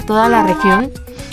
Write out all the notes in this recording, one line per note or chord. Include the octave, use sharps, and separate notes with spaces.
G4 D#6 G6
D#4 A#5
G5 C6 G6